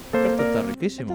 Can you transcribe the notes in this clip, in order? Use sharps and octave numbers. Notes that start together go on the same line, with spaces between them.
A#3 A4 C5
A#4 D5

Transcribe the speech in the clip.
esto está Esto riquísimo.